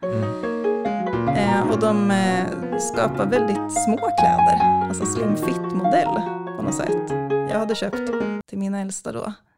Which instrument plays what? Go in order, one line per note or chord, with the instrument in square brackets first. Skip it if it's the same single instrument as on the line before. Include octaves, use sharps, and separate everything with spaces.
[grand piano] F#3 [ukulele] C#5
[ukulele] D#4
[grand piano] A#3 [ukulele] C#5
[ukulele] G#4
[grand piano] G#3 [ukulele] F5
[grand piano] F#3
[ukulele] B4
[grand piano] A#2
[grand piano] C#3 [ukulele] F5
[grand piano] B2
A#2
[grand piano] B2 [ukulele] A#5
[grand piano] G#2
[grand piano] A#2 [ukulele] C#4
[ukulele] F4
[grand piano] A#2 [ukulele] F4
[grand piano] B2
[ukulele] C#4
[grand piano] F3
[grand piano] F3 [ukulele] F4
[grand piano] B3
[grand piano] A#3 [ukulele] G#4
[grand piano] B2 [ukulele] F4
[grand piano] C#3
B2
[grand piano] C#3 [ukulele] F4
[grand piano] G#2
[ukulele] G#4
D#4
F5
F5
[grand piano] F2 [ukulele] G#5
[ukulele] G#5
[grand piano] F#2 [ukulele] G#5
[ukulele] A#4
[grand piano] G#2 [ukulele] F#4
[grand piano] A#2
[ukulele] D#5
[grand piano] D#3
[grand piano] F3 [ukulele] F#4
[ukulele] F#4
[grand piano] F3
[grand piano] D#3 [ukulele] F5
[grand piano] D#3
[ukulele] A#5
[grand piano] F3
[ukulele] F#4
C#5
[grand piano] C#3
[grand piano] D#3 [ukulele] D#4
[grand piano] F3
[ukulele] G#4
[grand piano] D#3
[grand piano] C#3 [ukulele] G#4
[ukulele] G#4
D#5
A#4
[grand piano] B3 [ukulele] A#4
[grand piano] A#3
[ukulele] A#4
[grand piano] G#3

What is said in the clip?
Mm. Eh, och de eh, skapar väldigt små kläder, alltså slim fit-modell på något sätt. Jag hade köpt till min äldsta då.